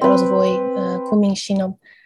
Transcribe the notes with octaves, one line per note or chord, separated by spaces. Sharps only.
C4 B4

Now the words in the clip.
rozvoj uh, Kuminšinom.